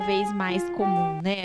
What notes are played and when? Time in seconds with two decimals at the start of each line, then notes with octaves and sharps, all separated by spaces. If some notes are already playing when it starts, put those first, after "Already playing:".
Already playing: G#4
0.48 F4
0.80 G4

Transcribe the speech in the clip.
vez mais comum, né?